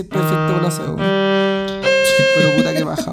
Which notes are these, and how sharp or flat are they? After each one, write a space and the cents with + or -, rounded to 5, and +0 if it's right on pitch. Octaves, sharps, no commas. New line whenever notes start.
D#3 +10
G3 -10
C5 +35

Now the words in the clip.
es perfecto placebo, weón. Pero puta que baja,